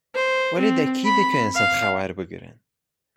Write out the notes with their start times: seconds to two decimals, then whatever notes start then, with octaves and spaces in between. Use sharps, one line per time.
0.15 C5
0.59 C4
1.05 B5
1.55 F5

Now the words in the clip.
وەلی دەکی دەکوێنسن خەوار بگرن